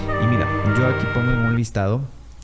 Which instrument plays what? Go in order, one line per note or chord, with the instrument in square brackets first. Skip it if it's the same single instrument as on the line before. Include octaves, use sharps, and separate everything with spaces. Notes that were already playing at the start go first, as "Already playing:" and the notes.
Already playing: [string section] G2 D#3 G3
[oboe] D#5
D5
A#4